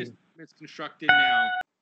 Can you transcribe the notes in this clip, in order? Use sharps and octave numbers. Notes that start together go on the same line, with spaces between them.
F#5